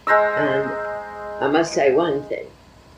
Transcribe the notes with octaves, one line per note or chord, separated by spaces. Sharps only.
G#3 C5 A#5 E6